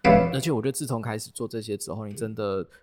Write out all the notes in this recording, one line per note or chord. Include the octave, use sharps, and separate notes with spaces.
B4 C#5 D5 E5 F5